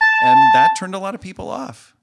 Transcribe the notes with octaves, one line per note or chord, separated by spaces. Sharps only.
A5